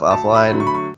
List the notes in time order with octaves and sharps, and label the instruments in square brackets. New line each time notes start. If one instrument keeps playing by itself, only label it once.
[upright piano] D2 A5
B5
D3 F#3 A3
C#6
B5
C#6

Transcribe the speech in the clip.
offline.